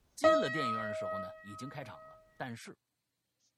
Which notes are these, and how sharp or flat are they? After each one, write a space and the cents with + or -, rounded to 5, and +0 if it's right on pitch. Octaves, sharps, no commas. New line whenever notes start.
D#5 +30